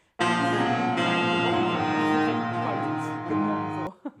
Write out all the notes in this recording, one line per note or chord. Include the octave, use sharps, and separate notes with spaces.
A#2 F3
C#3
G#3
B2 F#3
A#2
G#2 F3
A#2
F#2
F#2 G#2 F#3
F3
G#2 D#3
G#2
A#2
F3
D#3
C#3
D#3
F3
G#2 D#3